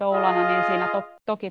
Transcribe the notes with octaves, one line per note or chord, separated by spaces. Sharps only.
F4 G#4 D#5 F5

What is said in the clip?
doulana, niin siinä to, toki